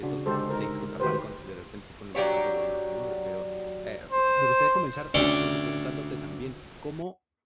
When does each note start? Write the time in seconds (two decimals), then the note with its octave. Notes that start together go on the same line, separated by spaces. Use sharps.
0.03 C#3 D4 F#4
0.26 D3 G#3 G4 A4 C5
0.49 D#4 A#4 C5
1.00 D#3 A3 F#4 G4 B4 C5
2.15 F#3 D4 G4 C#5
4.10 C5
5.14 D2 C#4 D4 C#5 G5